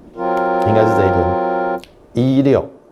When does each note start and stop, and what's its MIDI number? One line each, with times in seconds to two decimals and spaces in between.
0.16 1.75 54
0.16 1.75 60
0.16 1.75 65
0.16 1.75 70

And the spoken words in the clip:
应该是这一天一一六，